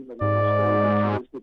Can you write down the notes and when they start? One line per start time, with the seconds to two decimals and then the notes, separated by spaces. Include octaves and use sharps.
0.21 G#2 D5